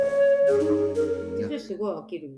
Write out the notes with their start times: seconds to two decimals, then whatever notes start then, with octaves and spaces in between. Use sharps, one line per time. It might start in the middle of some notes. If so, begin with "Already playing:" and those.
Already playing: C#5
0.48 G#4
0.60 D#4
0.96 A#4